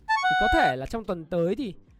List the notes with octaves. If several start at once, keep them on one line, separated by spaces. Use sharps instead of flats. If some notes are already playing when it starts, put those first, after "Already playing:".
A5
C#6
F#5